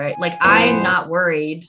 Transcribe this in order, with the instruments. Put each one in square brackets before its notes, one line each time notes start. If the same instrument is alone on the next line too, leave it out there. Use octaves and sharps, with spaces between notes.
[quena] G#5
[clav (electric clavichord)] F2 A2 F3 [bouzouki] B3 [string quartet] C5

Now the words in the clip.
it, like I'm not worried.